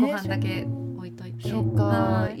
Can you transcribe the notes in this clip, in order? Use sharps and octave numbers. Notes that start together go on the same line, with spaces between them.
A2
A#2
A#2
A2
G#2
G#2
A2